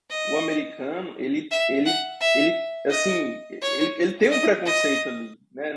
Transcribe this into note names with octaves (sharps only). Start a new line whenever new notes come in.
D#5
E5
F#5
E5
D#5
C#5
D#5
D#5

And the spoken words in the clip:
o americano, ele, ele, ele assim, ele, ele tem um preconceito ali, né?